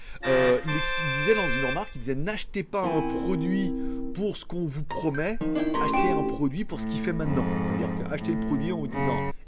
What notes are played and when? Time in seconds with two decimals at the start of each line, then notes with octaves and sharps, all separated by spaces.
0.22 C#3 F3 A5 A#6
0.67 C5 A5 D6
2.83 D#3 C4 E4 F4 G#5
4.91 A#5
5.15 G6
5.41 D#3 F3
5.55 D4 E4 G5
5.74 A1 A2 A#4 C6 B6
5.94 D4 F#4 G4 G5 E7
6.71 A2
7.22 F2 G#2
8.18 A2
8.90 F#2 C#3